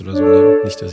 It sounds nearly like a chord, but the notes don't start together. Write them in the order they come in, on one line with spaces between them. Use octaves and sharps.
D4 C#5 A4